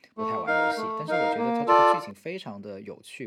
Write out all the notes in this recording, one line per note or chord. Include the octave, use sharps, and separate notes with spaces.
A3
D#4 A#4 F5
A3
D#4 A#4 F5
A#3
F4 A4 D5